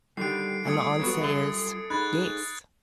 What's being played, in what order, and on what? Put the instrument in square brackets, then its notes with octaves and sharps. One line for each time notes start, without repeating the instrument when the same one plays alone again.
[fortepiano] D3 D#3 [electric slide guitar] G3 G4 [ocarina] A4 [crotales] C7 D7
[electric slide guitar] G3 F4 [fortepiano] A3 [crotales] D#6 G#6 C#7
[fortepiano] F#3 B3 F#4
F#2
[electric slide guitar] D#4 G#4 [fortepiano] B5 [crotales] F#6 G#6 A6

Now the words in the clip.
And the answer is yes.